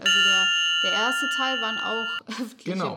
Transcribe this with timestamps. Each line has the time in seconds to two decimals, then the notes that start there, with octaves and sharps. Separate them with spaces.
0.06 F6 A6 F7 F#7